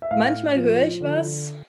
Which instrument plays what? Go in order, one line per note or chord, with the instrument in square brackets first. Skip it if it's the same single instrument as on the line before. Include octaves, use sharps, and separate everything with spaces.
[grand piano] E5
A2 F5
F3
D3